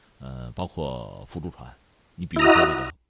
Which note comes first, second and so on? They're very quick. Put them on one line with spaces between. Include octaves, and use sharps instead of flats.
E4 A#5 D#5 F#4